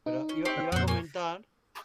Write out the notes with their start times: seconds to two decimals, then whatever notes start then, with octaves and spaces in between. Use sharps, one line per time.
0.06 D#4
0.29 C#4
0.45 C4 G4 C#5
0.72 F2 A#2 F#4 C5
0.87 A#3 C#5 G#5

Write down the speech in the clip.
Pero iba, iba a comentar